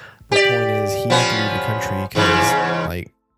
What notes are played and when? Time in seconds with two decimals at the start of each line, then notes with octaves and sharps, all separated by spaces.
0.32 G4 D5
1.10 F3 B3 C#4
2.15 E2 G#2 C#3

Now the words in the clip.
But point is he had to leave the country because like